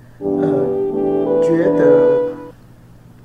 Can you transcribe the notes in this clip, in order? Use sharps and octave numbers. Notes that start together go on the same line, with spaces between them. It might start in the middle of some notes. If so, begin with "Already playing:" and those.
G2 E3 B3 D4 G4
E2 E3 A3 D4 G4
B4
E2 E3 B3 D4 B4